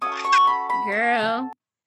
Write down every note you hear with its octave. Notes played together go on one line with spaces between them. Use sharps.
C#4 F#4 A4 D#6
C#6
B5
B5
A5